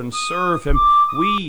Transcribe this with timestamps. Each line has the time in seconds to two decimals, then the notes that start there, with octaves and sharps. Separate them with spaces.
0.13 D#6
0.74 D6
1.08 D#6
1.15 D6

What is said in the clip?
and serve him. We